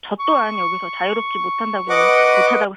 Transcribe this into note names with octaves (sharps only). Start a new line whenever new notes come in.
C#6
B4 D#5 F#5 D6